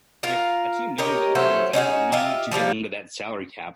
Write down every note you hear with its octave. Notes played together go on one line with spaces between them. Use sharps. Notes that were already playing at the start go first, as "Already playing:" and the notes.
F4 A#4 F5
G4 A#4 C#5 D#5
F#3 A3 C#4 C5
C#4 D#4 F#4 G#4
F4 G4 D#5 E5
F3 G3 G#3 A#3